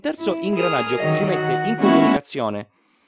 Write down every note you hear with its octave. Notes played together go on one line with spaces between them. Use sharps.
E4
G#4 A#4 D#6 F6
D#3 F#3 D#5
F#4
G#3 A#3 B3 C#4 E4 F#4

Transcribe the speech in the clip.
terzo ingranaggio che mette in comunicazione